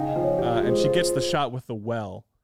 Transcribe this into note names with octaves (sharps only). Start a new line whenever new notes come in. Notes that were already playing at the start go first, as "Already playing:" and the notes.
Already playing: C#3 D#4 F5 G5 G#5
D#5
F3
C#5
F4 G4
F4
G#3
C5
F4